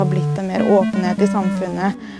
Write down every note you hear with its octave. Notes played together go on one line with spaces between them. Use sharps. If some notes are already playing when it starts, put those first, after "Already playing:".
Already playing: D3
A3
G#3
A3
G#3
G#3
G3
G3
F#3
F3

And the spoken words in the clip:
har blitt en mer åpenhet i samfunnet